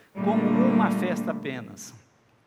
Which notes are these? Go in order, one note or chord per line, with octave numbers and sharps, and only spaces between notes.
A#2 D3 G3 A3 A#3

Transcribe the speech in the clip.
como uma festa apenas.